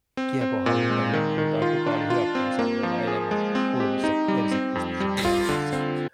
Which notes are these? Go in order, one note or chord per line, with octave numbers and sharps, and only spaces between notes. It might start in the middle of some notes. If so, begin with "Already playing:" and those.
C4
C4
A#2
G#3
D#3
D#3
F4
D4
F4
C4
A#3
F3
G#4
G#3
C4
G4
D#4
G3
C4
F2
G3
F4
D3
C4